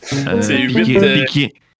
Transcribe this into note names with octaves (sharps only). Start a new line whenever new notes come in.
C#3
A#3
C#4
A3
G3